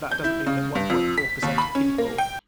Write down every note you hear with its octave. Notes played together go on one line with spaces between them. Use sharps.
G6
E4
C#3
G2
F2
B6
D#2
B5
C#4
A#3
G5